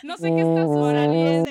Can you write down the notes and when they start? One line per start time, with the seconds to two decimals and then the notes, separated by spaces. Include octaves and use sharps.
0.21 E3
0.67 D3
1.13 E3